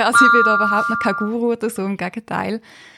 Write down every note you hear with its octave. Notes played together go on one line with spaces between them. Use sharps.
D6 F6